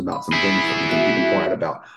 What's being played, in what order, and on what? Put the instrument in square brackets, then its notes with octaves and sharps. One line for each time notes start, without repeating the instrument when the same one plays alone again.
[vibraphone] B5
[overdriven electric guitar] E4 G#4
[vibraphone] F#4 E5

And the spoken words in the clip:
about some things that we've been keeping quiet about.